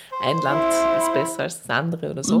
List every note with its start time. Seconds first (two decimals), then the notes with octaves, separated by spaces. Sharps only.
0.12 C5
0.50 E4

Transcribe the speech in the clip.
ein Land ist besser als das andere oder so.